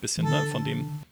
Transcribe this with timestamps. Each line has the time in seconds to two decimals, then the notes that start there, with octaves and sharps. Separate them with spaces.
0.17 E3
0.24 D3 A4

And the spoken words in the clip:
bisschen ne, von dem